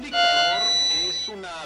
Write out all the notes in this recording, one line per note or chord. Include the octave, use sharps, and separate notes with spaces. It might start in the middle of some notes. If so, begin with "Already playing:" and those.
F5 F#6
B6